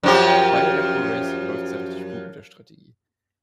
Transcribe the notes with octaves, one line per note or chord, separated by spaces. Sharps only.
F#2 F3 G4